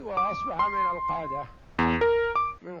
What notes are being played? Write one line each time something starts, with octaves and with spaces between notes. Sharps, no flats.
D6
C6
E2
A#4
D6